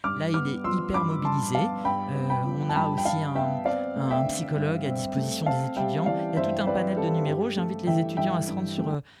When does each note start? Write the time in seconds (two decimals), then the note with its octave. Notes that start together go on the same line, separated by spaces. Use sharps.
0.04 G2 D6 F6
0.34 B3 D6 F6
0.64 F3 C6 E6
0.94 G2 B5 D6
1.25 G2 A5 C6
1.55 B3 F5 A5
1.85 G2 G5 B5
2.15 B3
2.30 G5 B5
2.45 F3
2.69 A5
2.75 G2 G5 B5
2.98 G5
3.05 G2 F5 A5
3.35 B3 E5 G5
3.65 C4 D5 F5
3.96 A3
4.10 E5 G5
4.26 D3
4.55 G2
4.86 C4
5.16 A3
5.46 C4 F5 A5
5.76 G3 E5 G5
6.06 E3 D5 F5
6.37 G2 C5 E5
6.67 C4 B4 D5
6.97 G3 A4
7.27 G2 G4
7.57 A3 A4
7.87 E3 E5 G5
8.17 G2 E5 G5
8.48 G2
8.78 A3